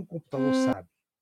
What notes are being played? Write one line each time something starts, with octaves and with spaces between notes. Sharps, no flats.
C4